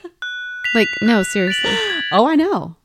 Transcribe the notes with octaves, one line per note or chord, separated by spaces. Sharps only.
F#6
B6 F7
F#6
A6 D7 F#7
G#6